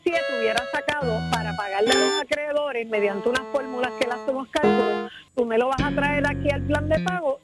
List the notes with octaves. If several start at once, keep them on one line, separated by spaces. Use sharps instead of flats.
C#5 E5
E2 F#5
C4 G4 A4 C5 A6
A3
G#3 F4 A#4 F#5
F#1 F#2 F3 C#4
F3